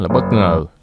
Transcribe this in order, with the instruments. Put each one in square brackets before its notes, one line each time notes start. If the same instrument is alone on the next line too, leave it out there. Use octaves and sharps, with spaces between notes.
[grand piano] F#1